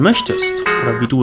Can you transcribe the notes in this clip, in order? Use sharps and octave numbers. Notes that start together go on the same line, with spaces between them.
B5
F#4
F#5
F3 G#3 F#4 G#4